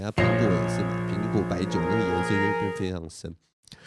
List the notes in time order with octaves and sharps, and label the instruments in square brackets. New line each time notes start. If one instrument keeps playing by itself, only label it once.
[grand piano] A#1 C#5 A#6 [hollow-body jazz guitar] F3
[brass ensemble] G#4 A#4